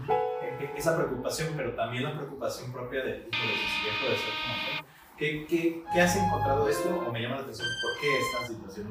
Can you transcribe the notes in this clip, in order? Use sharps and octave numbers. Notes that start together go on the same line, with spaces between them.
A4 B4 F#5 G#5
D4 D#4
G#1 G#5
E4 F4 C5
G6
C6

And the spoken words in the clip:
E, e, esa preocupación, pero también la preocupación propia de, híjole, si dejo de ser como soy ¿Qué, qué, qué has encontrado esto o me llama la atención por qué esta situación